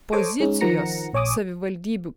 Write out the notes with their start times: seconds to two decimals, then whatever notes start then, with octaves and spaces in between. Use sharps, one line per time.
0.12 A4 C5 C#5 D#5 D6 D#6
0.40 G#3 C#4 D#4
0.61 D#3 F3 F#5 A#5 A#6 C#7
1.13 A#1 C#5 G#5 D6 D#6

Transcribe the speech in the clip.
pozicijos savivaldybių